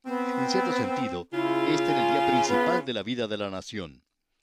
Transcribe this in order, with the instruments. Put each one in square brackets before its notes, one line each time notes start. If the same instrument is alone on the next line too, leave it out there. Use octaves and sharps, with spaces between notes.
[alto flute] B3 [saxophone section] C4
[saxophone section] C#3 F4 [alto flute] E4
[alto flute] G#5
B3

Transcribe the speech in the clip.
En cierto sentido, este era el día principal de la vida de la nación.